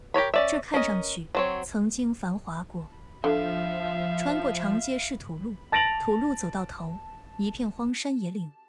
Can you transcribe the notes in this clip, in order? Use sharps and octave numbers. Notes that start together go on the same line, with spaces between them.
G4 A#4 C#5 B5
C#4 D5 E5
C#4 A#4 D#5
F#3 C4 C#5
D3 F3 E5 F5
A5 A6 A#6 D7 F7 F#7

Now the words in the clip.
这看上去曾经繁华过。穿过长街是土路，土路走到头，一片荒山野岭。